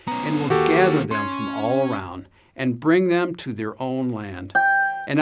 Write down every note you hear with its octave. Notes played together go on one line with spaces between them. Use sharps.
B3 C#4 A#5
D#3 A#3 F#4 G4 A4
C#4 C6 G#6
G5